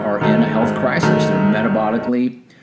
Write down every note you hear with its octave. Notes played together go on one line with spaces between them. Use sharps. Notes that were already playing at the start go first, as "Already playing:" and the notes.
Already playing: G#2 D#3 F#3
D#3 F#3 A3
G#2
D#3 F#3 A3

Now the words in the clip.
are in a health crisis. They're metabolically